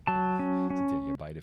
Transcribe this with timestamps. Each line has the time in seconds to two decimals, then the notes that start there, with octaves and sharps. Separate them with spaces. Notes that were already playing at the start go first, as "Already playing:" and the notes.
0.07 F#3 A5
0.39 C#4
0.70 C#4